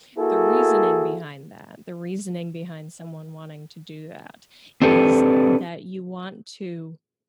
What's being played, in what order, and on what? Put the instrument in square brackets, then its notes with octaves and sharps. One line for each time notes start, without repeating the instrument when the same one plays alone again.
[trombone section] A#3 E4 F#4 G#4 A4
[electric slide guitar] C4 D4 G4 A4 B4